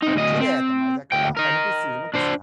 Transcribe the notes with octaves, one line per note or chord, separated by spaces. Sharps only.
C3 D#4
D2 D#5
C4
D2 G5
A#4 D#5
D4 C5